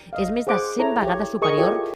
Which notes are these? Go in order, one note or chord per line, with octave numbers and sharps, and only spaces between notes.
D#5 F5
G#4 C5 F#5 D6
E4 A4 C#5 A#5
G4 C#5
G#4 A#4 D#5 C#6 D#6
E4 F4 G4 A4 C#5